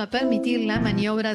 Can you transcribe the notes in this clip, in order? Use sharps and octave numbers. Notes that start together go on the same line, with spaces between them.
C4 E4
B2 F3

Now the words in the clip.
a permitir la maniobra